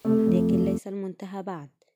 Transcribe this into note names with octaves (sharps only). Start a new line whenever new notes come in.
C3 A3
F2
F2